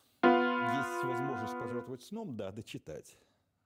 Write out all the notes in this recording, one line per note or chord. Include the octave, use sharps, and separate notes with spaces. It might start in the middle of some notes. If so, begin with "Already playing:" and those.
B3 F4